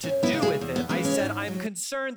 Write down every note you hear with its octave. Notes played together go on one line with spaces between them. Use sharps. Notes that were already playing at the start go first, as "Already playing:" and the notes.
F#2 C#4
B3 E4
C#3 E3 G#3
E4 G#4
E2
B3
C#3 E3 G#3 B3
C#4
G#2
F#3